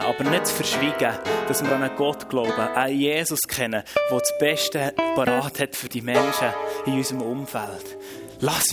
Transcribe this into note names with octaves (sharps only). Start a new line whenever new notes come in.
F#4 A4
D#3 G3 G#3 B3
C4 E4 F#4 G4 A#4 B4
F3 G#3 A3 F#4 G#4
C4 D#4 C5
B3 E4 A4
D5
E4
B3
G#4 A4 D5 D#5 F5 B5